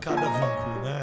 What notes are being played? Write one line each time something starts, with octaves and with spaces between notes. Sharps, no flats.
A#1 A#2 F3
G#5
A#5
D#5
C#5
G3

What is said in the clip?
cada vínculo, né?